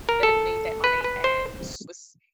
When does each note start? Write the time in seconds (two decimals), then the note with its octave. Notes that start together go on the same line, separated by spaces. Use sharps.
0.09 A#4
0.23 A4
0.84 B4
1.04 B4
1.24 C5